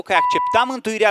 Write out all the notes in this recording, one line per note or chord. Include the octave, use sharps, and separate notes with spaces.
B5